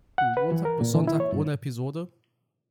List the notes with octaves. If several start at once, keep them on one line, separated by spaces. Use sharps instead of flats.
F#5
B4
E3
A#4
A#2
E3
E4
C#5
G2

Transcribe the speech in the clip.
Montag bis Sonntag ohne Episode.